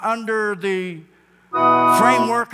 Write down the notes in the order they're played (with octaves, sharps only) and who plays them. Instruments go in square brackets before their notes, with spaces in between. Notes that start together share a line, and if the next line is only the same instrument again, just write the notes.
[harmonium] B2 E4 F#4 [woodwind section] E3 F#5 D#6